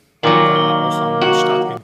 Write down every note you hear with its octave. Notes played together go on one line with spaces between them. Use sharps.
A#2 D#3 F#3 D6 F6 F#7
A#3 G7
F#4